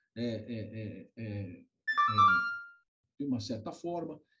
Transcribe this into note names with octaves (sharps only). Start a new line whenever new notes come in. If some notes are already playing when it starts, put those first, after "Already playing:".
A6
D6
E6
D6
F6